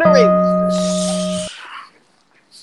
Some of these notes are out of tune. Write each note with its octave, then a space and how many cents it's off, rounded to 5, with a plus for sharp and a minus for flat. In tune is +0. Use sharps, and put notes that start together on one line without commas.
F#3 -25 D#5 +0 D#6 +0